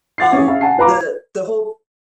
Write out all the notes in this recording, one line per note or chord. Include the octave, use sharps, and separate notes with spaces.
F#5 A6 C7
C#4 G#4
C#4 E5 F5
F#5 G#5 A5 C7
F4 B4 F5 A#5 D6